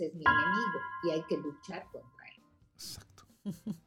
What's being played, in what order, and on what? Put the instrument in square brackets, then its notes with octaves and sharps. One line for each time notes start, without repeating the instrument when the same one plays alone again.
[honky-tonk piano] B5 C6 F6 G#6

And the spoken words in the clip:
es mi enemigo y hay que luchar contra él. Exacto.